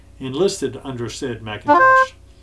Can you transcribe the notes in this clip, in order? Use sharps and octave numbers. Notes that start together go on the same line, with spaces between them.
D4
F4
C5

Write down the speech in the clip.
enlisted under said McIntosh.